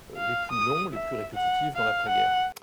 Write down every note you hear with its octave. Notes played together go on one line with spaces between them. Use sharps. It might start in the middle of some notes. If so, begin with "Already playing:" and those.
F5
D#6
E5
F#5
F5
F#5